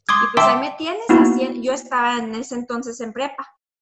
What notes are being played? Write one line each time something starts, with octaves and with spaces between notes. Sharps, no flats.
C6 D6 D#6 G#6
E5 G5 A5 C6 D6 E6
A#3 B3 D#4 E4 F#4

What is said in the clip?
Y pues ahí me tienes, así, yo estaba en ese entonces en prepa.